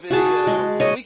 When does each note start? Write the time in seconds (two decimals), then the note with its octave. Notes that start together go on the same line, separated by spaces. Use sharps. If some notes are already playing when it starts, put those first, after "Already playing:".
0.10 F#4 G#4 A5
0.47 G#3
0.80 C#5 D#5